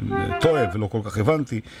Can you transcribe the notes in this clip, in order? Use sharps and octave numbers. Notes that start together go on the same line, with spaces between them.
G4
F4
E4
F4